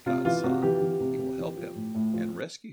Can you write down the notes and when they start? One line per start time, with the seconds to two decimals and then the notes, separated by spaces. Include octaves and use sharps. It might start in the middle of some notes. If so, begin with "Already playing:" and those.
0.06 C3 F4
0.25 E3 F4
0.44 C3 F#4
0.63 E3 G4
0.81 E3
1.00 C3
1.19 C3
1.38 E3
1.57 F3
1.75 A2
1.95 A2
2.14 F3